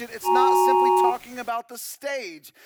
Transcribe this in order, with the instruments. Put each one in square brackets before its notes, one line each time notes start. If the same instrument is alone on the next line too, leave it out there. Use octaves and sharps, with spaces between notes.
[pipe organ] F#4 G#5 A#5